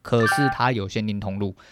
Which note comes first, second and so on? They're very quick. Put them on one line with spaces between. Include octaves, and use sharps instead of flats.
A6 D6 G6 F6 G5